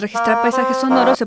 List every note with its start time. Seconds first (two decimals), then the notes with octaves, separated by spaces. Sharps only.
0.15 A#3 A#4
0.52 C4 C5
0.90 F#3 A#3 C4 D#4 A#4